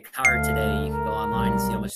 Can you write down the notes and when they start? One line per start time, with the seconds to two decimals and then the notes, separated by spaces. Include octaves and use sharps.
0.25 D2 A3 F5 C7
0.91 A#4
1.32 B1 G3